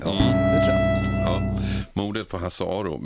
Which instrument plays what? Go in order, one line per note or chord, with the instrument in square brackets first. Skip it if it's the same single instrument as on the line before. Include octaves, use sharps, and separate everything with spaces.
[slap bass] B1 G2 C#4 [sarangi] E5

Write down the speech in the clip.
Ja, det tror jag. Ja, mordet på Hasse Aro.